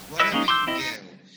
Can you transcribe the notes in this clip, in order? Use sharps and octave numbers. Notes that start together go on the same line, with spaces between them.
E4 B4 D#5 E6
G#3 A#3 C#4 D#4
C6 D6 E6 G6
C4 E4 D#5
D#4